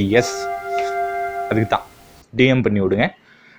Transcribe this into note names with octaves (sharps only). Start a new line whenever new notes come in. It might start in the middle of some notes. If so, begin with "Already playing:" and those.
G4 F5